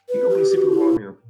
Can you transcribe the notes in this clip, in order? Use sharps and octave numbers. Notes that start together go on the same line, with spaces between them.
B4
G4
G4
F#4
E4